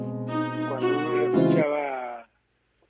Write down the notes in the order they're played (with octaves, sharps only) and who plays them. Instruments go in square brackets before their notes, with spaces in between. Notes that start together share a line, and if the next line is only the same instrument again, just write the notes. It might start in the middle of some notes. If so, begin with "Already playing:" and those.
Already playing: [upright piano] B2 G#3 C4
[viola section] D#4
F#4
[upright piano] C#3 E3 G#3 C4 [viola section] F4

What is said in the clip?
cuando uno lo escuchaba